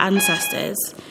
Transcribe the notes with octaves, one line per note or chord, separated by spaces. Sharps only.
G#5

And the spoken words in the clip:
ancestors